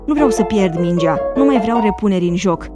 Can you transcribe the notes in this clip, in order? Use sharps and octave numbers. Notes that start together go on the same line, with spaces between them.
F4 A4 F5 A5
F5 A5
D#5 F#5
C5
C#5
C#5 F5
D#4 A4 C#5
F5 A5
F#5 A#5